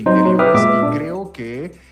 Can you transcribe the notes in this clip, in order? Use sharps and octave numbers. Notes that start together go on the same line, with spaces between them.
F#3 C4 D#4 C5
F#3
B4 E5 G5 D6 D#6 F6
A#2 G#3 B3 E5 D6
D4